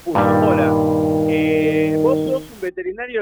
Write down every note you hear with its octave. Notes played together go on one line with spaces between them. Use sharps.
G2 A#2 D#3 G3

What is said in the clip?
puso, hola, eh, vos sos un veterinario